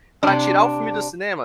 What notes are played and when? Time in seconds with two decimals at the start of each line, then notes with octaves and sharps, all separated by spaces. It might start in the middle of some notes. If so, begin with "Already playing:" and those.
0.23 C3 D4